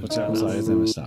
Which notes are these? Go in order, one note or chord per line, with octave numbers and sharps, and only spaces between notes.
D#4
A2
A2
A2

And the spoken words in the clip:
こちらこそありがとうございました。